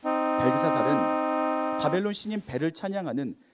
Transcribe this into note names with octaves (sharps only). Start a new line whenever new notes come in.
C4 D#4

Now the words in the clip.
벨드사살은 바벨론 신인 벨을 찬양하는